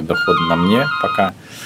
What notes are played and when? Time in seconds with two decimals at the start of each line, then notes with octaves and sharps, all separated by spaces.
0.13 F6
0.26 D#6
0.37 C6
0.50 A#5
0.57 D#6
0.64 C6
0.78 F6
0.91 D#6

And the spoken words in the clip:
и доходы на мне пока.